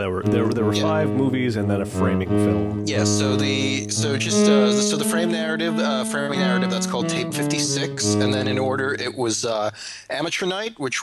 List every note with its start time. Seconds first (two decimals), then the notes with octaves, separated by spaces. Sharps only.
0.23 G#2
0.57 G#2
1.58 G#2
1.92 F#2
2.26 G#2
2.93 G#2
3.94 A2
4.29 G#3
4.96 A3
5.64 A3
6.32 F#3
7.00 E3
7.33 D3
7.68 C#3
8.01 G#2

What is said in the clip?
there were there were there were Yeah. five movies and then a framing film. Yeah. So the so just uh, so the frame narrative, uh, framing narrative that's called Tape Fifty Six, and then in order it was uh, Amateur Night, which